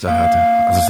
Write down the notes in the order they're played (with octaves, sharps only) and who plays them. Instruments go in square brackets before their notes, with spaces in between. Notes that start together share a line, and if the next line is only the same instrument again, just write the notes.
[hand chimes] A#3 F5